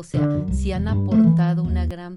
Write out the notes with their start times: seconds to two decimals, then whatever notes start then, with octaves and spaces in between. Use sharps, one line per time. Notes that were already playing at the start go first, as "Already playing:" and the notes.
0.14 D3
0.34 F#2
0.48 C2
0.73 E1
0.89 G2
1.11 A3
1.24 E3
1.65 D#2